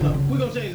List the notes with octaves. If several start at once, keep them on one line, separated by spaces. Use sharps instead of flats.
D3
F2
C#3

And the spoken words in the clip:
no. We're gonna change